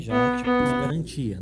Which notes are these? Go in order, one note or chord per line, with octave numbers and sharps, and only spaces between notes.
B3
B3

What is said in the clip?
já tipo com uma garantia,